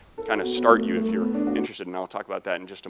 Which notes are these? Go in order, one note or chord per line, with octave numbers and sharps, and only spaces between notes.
A4
F#4
B3
B3
A3
A3
A3
A3
B3
D4
F#4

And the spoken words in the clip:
kind of start you if you're interested, and I'll talk about that in just a